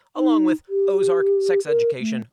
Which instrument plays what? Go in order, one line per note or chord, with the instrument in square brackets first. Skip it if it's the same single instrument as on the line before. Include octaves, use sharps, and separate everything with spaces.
[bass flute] D#4
G4
A#4
A3